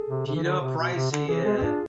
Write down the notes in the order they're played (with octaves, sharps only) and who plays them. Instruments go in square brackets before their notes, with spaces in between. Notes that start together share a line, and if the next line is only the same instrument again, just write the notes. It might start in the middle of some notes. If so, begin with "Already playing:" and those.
Already playing: [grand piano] G#4 A4
[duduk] C3
C3
E3
D3
C3
B2
C3
D3
[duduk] E3 [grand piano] G#4
[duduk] G#3 [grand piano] G#4
[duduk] C4
[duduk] D4 [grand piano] F4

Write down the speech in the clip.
Puis là, Price est, euh,